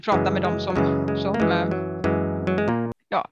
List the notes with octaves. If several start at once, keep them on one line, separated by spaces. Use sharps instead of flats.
F#2 C#3 E3 G#3
G#3
F#3
F#2 C#3 E3 G#3
G#3
A#3
F#2 E3 G#3
F#3
F#2 E3 G#3
F#3
G#3
A#2 A#3